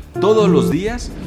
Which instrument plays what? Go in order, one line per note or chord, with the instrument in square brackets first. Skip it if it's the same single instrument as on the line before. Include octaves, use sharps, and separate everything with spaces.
[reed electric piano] A#2 F4
G4
F3
A4